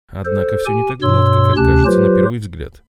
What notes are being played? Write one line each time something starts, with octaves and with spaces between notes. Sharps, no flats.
A4 C5
G4 G#5
G2 B2 C#5 C6 E6
D2 C3 C#4 G4 A5 F#6
F#3 F4 G4 B4 C5